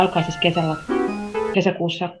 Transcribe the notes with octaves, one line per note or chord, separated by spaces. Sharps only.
F5 A5
E6 F6
B3 C#4 E4 F#4 G4
G#3 D#7
A3 G#4 A4 B4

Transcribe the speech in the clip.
alkaa siis kesällä, kesäkuussa